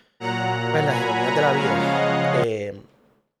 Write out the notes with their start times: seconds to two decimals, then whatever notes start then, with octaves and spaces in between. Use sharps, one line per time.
0.20 A#2 F#3 F#5 A#5
0.89 G#5 B5
1.23 F#5 A#5
1.57 C#3 F3 G#3 C#5 F5
1.91 D#5 F#5